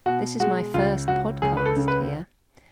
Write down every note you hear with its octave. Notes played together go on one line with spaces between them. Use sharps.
B2 F#4
G#3 F#4
C#2 F4
C#2 F#4
C#2 G#4
B4
A4
C#3
B4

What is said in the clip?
this is my first podcast here.